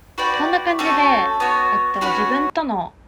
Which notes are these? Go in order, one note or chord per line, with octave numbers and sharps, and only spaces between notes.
F#4 B4 D5 G5
A3 C#4 F#4 A4
B3 F#4 C#5
C#4 F#4 B4 F#5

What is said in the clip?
こんな感じで、えっと、自分との